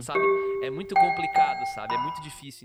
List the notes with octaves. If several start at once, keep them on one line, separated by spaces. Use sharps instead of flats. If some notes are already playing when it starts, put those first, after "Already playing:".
G4
G5
G5
B5